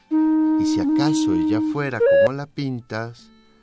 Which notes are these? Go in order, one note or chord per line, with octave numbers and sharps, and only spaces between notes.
D#4
C#4
D#4
A#4
C#5